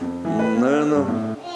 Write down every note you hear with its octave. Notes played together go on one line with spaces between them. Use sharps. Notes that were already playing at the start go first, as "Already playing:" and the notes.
F2
E3
B4
A#3
G2
A2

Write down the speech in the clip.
наверное,